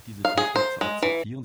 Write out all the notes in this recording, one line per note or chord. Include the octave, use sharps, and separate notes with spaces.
F5
G#4
C5
G#3
E3